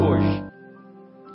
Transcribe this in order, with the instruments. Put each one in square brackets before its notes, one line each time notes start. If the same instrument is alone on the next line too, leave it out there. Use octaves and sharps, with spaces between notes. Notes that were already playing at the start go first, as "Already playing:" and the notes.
Already playing: [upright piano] G1 G2 E3